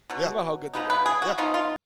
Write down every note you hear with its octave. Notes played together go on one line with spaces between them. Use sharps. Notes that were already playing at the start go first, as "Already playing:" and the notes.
B2 F#3
C#3 F3 B3 D#4
B4
G#4
F#4
F3 B3 D#4 F4
F4